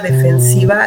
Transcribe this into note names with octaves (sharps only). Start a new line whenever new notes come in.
C3
B2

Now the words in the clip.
defensiva,